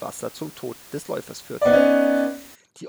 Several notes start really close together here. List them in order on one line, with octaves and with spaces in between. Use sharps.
D5 B3 D#4 C#4